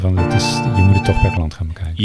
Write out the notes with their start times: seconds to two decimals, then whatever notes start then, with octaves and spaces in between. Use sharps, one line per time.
0.17 A#2 D3 A5
0.29 G5
0.42 A5
0.54 A5
0.73 A5
0.92 A5
1.03 G5
1.13 A5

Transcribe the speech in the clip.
Van het is, je moet het toch per klant gaan bekijken.